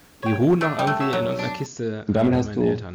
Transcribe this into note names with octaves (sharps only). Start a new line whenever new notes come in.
C#5 G5
A3 D4
G3
A3
F#4 C#5 E5
F#3
D4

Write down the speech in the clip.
Die ruhen noch irgendwie in irgendeiner Kiste Und damit bei hast, du, Eltern.